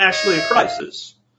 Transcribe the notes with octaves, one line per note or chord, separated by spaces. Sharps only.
C#5 D#5
E5
F5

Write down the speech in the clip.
actually a crisis.